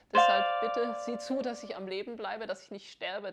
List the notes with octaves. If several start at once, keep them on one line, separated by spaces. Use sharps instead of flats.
C5 D5 F5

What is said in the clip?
Deshalb bitte sieh zu, dass ich am Leben bleibe, dass ich nicht sterbe.